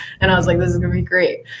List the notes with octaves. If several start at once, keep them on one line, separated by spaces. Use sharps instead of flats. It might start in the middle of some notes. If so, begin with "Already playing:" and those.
E1 D2 F#3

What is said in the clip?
and I was like, this is gonna be great.